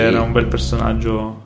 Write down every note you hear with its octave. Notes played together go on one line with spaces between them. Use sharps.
D1 C2